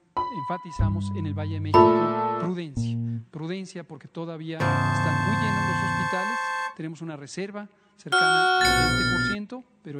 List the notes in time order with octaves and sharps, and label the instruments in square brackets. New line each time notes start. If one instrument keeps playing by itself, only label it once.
[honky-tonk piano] B5
[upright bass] G2
[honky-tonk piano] A#2 A3 A4 [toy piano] B5
[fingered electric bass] A#2
[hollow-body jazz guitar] E2 G#2 C#3 [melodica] C5 A5 C#6
[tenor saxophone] F#4 [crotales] F6
[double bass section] A#1 B2 [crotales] A6 C#7